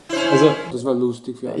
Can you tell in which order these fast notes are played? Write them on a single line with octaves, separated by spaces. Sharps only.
E4 C5 C#4